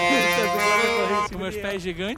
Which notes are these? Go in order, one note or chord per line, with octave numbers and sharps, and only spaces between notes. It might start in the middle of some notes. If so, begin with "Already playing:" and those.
Already playing: F3 F4
G#3
A#3
G#3
G#3